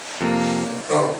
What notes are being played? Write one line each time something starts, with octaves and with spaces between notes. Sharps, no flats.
F2 C3 A#3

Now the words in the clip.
no?